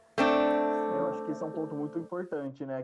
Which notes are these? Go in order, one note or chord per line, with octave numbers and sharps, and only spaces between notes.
A3 C4 D4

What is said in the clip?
É, eu acho que esse é um ponto muito importante, né?